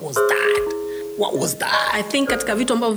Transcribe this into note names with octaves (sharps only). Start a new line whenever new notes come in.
G#4 C5 C#5 E5 C6 E6
G#4
E4
D#5
D5 D#5 G#5 A5 C#6
A4 C5 D5